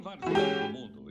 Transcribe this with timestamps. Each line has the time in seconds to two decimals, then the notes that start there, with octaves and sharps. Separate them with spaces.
0.22 F#4
0.27 E3
0.31 G#3
0.35 G4
0.39 C#4